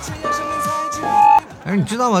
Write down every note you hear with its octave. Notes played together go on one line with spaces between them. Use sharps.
D5
G#5 A5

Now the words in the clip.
哎，你知道吗？